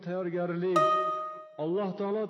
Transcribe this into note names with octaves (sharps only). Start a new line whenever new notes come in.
D#5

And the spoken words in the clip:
tayyorgarlik. Alloh taolo